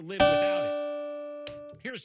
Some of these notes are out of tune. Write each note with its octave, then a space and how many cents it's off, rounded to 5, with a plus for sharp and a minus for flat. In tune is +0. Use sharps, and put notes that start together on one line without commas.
D4 +0 G5 -35